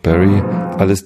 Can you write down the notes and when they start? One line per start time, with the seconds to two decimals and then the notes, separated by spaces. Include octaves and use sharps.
0.10 F2
0.21 G2
0.31 B2
0.41 G#2
0.51 F2